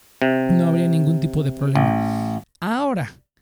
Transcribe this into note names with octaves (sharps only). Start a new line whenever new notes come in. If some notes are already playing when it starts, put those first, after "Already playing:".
C3
A1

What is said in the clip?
No habría ningún tipo de problema. Ahora,